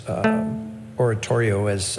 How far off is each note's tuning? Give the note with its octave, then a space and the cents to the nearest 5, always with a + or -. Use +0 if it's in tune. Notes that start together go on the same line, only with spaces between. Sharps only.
A3 -5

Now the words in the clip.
uh, oratorio, as